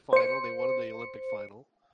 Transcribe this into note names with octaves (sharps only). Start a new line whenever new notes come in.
C5 C#7